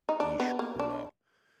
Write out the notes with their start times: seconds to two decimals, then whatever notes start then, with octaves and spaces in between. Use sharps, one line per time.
0.09 D#4
0.20 D4
0.40 B3
0.59 A#3
0.79 D4